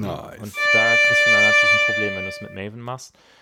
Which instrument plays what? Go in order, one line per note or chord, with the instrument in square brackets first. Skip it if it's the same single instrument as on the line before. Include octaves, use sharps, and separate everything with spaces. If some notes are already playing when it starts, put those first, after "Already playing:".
[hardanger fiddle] D5 D6